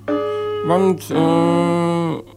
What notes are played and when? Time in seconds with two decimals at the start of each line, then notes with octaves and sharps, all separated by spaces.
0.08 D4 G#4
1.11 A#3 C4 C#4